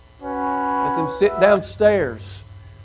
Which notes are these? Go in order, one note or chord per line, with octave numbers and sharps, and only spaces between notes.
C#4 F#4 B4
F#4 B4 E5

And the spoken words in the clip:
let them sit downstairs